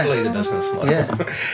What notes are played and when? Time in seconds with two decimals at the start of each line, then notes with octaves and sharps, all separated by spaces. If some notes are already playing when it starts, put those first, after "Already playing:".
0.15 A#4
0.24 A#3
0.34 G#3
0.44 G4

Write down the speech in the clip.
totally the business model. Yeah.